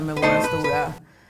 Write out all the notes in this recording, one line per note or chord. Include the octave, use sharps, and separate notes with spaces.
B4
B2 A3 D#4 C5
B4
B4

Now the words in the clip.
med våra stora